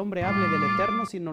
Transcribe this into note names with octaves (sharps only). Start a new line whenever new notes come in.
A2 G3 F4 D6